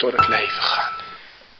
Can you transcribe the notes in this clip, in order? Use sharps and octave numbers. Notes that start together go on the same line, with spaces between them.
E6